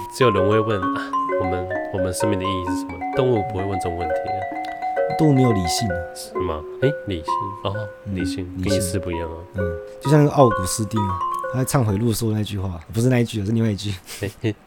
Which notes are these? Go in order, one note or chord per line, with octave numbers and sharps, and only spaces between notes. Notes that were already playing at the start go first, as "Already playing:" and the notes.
Already playing: F4
C6
G#4 C#5
C#6
D#6
C#4 C#6
C6
F#4 C#5
F#5
D#5
D#4 F5
C#5
F#4 A#4 C#5 A#5
C6
C#4 A#5
G#5
F#5
G#4 C#5 G#5
F#5
D#4 F5
F#5
F5
A#4 F#5
C#5 F5
F#5
F5
D#4 F#5
F5
F#5
A#4 C#5 F5
F#5
F5
F#5
F#4
F5
F#5
F5
C5
F#4
C5
F4 C6
C5
C#4
G#4 C#5
F4
G#4 C5
F4 D#6
C6
C5 C#6
F4 D#6
C#6
C6
C#6
C5
D#4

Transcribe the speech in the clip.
只有人会问啊，我们我们生命的意义是什么？动物不会问这种问题啊。动物没有理性啊，是吗？诶、欸，理性哦，理性、嗯、跟意思不一样啊。嗯，就像那个奥古斯丁啊，他在忏悔录说那句话，不是那一句，是另外一句。